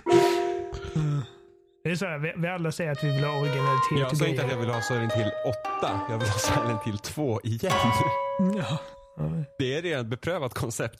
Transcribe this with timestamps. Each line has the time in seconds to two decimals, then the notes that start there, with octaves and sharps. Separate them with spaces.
0.06 F4 G4 A#4 F5
2.95 D#5
3.43 A#4 B4
3.58 C6
4.40 B3
4.73 G#4
5.09 D#5
5.65 G4
5.87 D4
6.20 C5
6.44 D4
7.70 C#5 B5